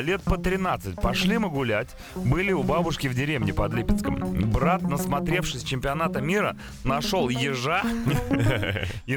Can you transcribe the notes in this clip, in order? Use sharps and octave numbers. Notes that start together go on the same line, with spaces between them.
F3
G#3
F#3
F#3
F#3
F#3
F#3
F#3
F3
D#3
D#3
F#3
G#3
C#4
F#3
F3
F#3
F3
F#3
F3
D#3
F3
F#3
G#3
A#3
G#3
A#3
A#3
A#3
B3
C#4
D#4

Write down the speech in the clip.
лет по 13. Пошли мы гулять. Были у бабушки в деревне под Липецком. Брат, насмотревшись чемпионата мира, нашел ежа и